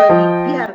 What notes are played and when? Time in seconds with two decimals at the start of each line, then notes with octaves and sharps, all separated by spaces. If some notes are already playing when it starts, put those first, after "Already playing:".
Already playing: D#5 G5
0.09 F3